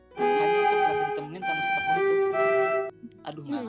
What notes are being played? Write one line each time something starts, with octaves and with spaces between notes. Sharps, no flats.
G#4 G5
G5
G4
G4 E5